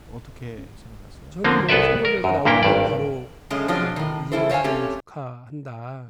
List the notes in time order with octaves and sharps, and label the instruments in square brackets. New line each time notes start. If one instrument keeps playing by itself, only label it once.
[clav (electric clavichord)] D3 F3 A#3 C4
C2 B3 A4 B4 D5 E5
A#4
F#2
G2 A#2 A#3 E4 G5
G#1 G2 D5
[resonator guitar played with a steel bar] F#2 C#3 G#3 A3 C#4
F3 F#3 G#3 C4 D4 F4
A2 D#3
E3 G3 E4 A4 C5
C5 C#5 E5 F5 G#5
A3 C4 C#4 G4